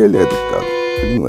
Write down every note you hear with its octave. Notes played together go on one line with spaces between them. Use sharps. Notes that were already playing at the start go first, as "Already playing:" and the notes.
F#4 B4
F4 B4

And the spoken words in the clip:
ele é educado. ele não